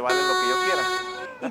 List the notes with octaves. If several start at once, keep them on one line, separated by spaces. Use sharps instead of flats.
F#4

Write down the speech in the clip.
vale lo que yo quiera. ¿Y